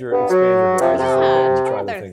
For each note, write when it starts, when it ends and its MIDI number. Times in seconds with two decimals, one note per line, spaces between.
0.11 0.27 43
0.11 0.27 59
0.29 0.80 54
0.81 0.93 48
0.81 0.93 53
0.98 1.78 48